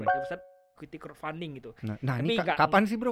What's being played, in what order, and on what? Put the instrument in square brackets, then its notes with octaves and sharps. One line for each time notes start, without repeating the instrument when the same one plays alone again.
[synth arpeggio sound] C#5 F#5 G6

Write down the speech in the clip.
di website equity crowdfunding gitu. Nah, nah ini Tapi nggak- kapan sih bro?